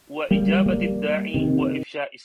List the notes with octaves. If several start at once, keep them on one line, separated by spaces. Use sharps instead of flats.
G3 A#3
G3 A#3
C3 D#3